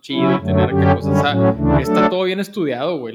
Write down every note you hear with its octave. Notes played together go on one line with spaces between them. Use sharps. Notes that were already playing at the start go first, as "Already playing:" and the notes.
C#3 F#3 C#4 E4
F#2 D3 F#3 A3
F#2 D3 F#3 C#4 G4
F#2 D3 G3 C#4
A2 F#3 C#4
D2 C#3 E3 A3 D4
F#3 A3 D4 A4